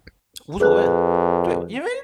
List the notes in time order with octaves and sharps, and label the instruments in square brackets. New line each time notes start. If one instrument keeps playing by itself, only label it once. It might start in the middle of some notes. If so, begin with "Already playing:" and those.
[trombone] F2 [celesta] G#4 B4 F#6